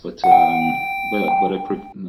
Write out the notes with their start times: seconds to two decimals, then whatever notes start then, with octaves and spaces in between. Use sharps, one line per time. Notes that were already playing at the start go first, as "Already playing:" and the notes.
0.24 F#5
0.32 G5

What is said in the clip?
But um, but but I pre-